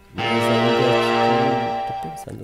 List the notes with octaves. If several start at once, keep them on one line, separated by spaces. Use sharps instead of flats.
A#2 A#3 G#4 A#4 D5 E5 G5 A#5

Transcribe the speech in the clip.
Mas ainda, tipo, tô pensando.